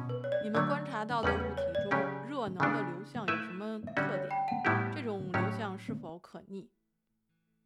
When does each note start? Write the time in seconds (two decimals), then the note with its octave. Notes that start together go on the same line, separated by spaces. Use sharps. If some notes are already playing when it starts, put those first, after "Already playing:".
Already playing: B2 C#4
0.09 B4
0.24 C#5
0.32 D5
0.55 D3 F#3 A3 D5
1.23 E2 C#3 G3 C#4 B4
1.40 B4
1.57 C#5
1.75 D5
1.91 C#3 F#3 C#4 G4 C#5
2.60 C#3 E3 B3 D4
3.28 A3 E4 B4 E5
3.87 E5
3.97 D3 G3 C#4 F#4 D5
4.14 C#5
4.31 G5 B5
4.48 F#5 A5
4.65 A2 G3 B3 E4 G4
5.34 A2 F#3 C#4 G4 C#5